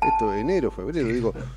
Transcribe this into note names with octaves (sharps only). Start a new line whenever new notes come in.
A5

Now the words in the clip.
Esto enero, febrero, digo,